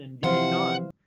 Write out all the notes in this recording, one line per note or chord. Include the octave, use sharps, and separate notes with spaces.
C3 E3 F3 C5 F5 F#5